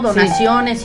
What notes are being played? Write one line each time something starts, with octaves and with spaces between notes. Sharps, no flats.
G#5
G5